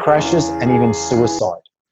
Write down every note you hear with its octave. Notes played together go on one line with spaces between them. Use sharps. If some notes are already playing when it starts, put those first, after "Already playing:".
Already playing: G#4
E2 C#3 E3
G#4
E3